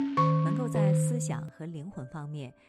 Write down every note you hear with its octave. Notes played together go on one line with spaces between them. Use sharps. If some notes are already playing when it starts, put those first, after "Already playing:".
Already playing: C#4
D#3 C#6
C#4
D#3